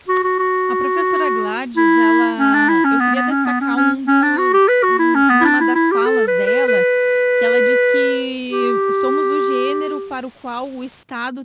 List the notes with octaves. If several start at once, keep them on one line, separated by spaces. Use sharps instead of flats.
F#4
F#4
F#4
E4
C#4
D4
E4
C#4
B3
B3
C#4
B3
C#4
C#4
C#4
D4
F#4
G4
B4
F#4
E4
C#4
B3
E4
D4
E4
E4
G4
A4
B4
B4
B4
G4